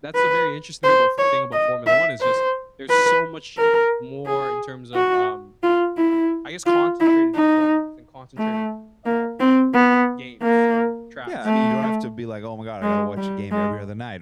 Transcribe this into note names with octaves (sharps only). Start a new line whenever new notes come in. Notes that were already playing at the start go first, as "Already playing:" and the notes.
B4
C5
C#5
D#5
E5
C5
B4
A#4
G#4
F#4
F4
E4
F4
E4
D#4
A3
A#3
C4
B3
A#3
A3
G#3
G3
G#3